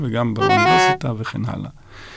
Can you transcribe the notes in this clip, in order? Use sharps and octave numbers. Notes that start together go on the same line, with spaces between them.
G4
F#4
F4
F#3 F#4